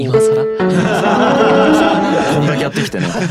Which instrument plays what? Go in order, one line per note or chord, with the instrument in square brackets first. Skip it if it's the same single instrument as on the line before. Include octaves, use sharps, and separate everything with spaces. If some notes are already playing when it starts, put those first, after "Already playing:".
[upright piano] A3
F#3
G#3
B3
C#4
A3
C#4
D#4
E4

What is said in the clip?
今更？こんだけやってきてね。